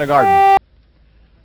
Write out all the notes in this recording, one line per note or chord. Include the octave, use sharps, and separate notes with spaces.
G4